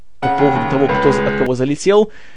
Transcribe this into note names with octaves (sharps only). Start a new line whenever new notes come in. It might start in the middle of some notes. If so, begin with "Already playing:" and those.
C#3 F#5
D#2
D#2
C#3
C#2 B4
G#3